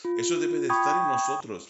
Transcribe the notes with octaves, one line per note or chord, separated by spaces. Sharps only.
F4
G5 B5 C#6 D#6 G6 G#6